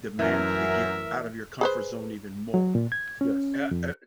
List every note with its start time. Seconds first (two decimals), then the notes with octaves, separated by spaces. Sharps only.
0.19 F#2 E3 A3 A#4 E5
1.61 G#4 B4 C5
2.54 F#3
2.75 A#2
2.92 G#6
3.21 C#4
3.71 F2